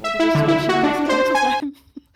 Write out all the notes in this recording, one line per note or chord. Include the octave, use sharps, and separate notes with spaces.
E5
E4
D3
E4
F#4
D4
C5
G#5